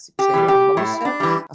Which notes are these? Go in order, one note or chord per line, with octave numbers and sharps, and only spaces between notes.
G4
E3 G3
G4
A2 E4
D4
E3 G3